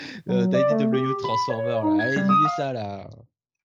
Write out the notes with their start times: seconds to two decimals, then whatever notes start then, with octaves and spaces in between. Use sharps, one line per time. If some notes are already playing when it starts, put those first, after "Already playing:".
0.28 F#3
0.54 D5
0.70 A3
0.93 G4
1.24 B5
1.50 C#5
1.83 D#4
1.99 G#6
2.16 G3
2.29 D#6
2.45 F5